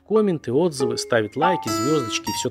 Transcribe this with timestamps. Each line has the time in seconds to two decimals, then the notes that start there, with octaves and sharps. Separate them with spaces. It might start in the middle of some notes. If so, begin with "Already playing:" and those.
0.16 D6
0.80 G#4
1.42 G5 A5 D6
1.67 E4
2.27 A#5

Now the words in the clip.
комменты, отзывы, ставит лайки, звездочки и все